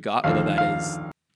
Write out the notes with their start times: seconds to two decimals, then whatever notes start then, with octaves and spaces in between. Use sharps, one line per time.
0.24 D#2 D3 F3 F5
0.58 F5